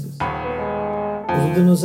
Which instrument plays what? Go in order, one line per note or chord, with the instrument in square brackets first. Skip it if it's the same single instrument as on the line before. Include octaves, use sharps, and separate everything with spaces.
[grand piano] D#1 D#2 B5
[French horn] G#3
[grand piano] F2 [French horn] F3